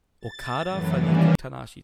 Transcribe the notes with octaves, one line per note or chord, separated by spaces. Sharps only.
A6
F#2 A2 E3 F#3
D#3 E3 G3 A#3 C#4 D4